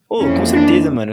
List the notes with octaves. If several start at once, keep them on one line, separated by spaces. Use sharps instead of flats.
F2 E3 A#3 C#4
D4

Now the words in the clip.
Pô, com certeza, mano.